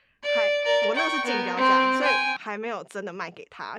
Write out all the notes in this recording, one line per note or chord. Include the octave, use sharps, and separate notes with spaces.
D5
A#4 D5
G5 C#6
B3 A#4
C4
G5 G#5